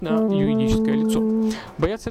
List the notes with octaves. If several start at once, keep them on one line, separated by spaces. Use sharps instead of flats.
A3
G3
A3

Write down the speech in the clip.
на юридическое лицо. Бояться